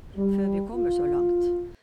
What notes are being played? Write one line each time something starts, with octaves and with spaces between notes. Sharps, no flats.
G3
F4